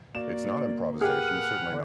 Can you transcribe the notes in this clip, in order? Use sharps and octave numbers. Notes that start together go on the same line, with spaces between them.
A#3 F#4 D5 E7
G4 G#4 B4 F#5 F6